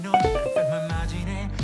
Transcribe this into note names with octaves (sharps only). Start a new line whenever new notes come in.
F#5
A4
D5
C5
D#5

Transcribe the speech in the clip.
noi al fermo immagine